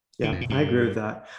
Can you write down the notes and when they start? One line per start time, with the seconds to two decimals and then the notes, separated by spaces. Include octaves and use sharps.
0.23 D3
0.32 F2
0.41 A#2
0.50 G2